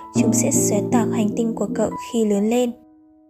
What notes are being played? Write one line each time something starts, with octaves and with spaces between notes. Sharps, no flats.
A#2 G#3 C4 D#4
A#2 F3 A#3 D4 G4
A#2 F3 A#3 D4 G4
F3 C4 D#4 A#4
F3 C4 D#4 A#4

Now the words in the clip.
chúng sẽ xóa tạc hành tinh của cậu khi lớn lên.